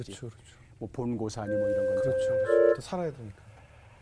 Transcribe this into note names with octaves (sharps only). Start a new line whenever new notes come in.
C5
F4 A4 A#4 C#5 D5